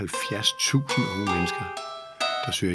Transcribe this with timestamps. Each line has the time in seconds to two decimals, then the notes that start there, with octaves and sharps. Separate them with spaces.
0.13 C5
0.89 B4 C#6
1.27 G4 G#4
1.77 E5
2.20 D#5 E5 F#5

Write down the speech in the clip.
70.000 unge mennesker, der søger